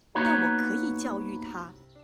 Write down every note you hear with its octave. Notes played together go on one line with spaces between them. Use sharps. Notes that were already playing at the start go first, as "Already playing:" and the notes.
A#3 B3 D#4 F#4 C#5 A#5